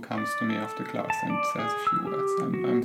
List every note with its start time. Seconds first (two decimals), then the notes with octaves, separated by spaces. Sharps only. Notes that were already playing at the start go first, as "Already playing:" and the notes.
0.18 D5
0.49 A4
1.10 A5
1.30 D5
1.59 G#4
1.87 E6
2.07 G4
2.54 F#4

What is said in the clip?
comes to me after class and says a few words. I'm I'm